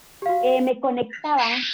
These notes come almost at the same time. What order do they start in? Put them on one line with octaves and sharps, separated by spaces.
G4 F5 F#4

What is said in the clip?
eh, me conectaba